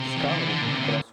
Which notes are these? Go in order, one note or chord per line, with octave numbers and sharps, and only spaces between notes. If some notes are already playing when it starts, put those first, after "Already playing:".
Already playing: C3
E3
D3
E3
D3
A#2
D3
C3
D3